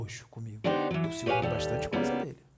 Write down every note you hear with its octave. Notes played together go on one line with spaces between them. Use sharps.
D3 B3 D4 D#4 G4 C5
E3 F#3
E4
G4 B4 C#5 D5 F5 G#5
D#2 G3 A4
C#3 G3 A#3 B3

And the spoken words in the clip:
Oxo comigo. Eu seguro bastante coisa dele.